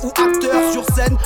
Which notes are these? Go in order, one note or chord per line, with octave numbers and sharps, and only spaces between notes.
F4
E4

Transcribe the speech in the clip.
ou acteurs sur scène.